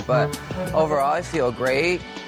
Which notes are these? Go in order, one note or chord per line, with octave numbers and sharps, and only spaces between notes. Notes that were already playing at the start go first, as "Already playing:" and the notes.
D3
F#3
E3
F#3
F#3